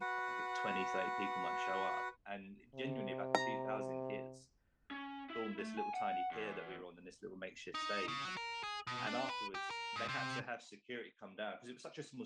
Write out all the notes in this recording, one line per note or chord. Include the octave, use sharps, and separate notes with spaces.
F#4 B4 F#5
C3
A#5
C#4
E4
A3
G#5
F#5
E2
D#4
C#3
F#3
A#4
G#4
B2
D4
B4
G4
A#4
G#2
C3